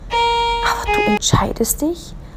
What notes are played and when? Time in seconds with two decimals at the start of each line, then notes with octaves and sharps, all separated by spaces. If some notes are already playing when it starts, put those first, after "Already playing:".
0.11 A#4
0.86 G#4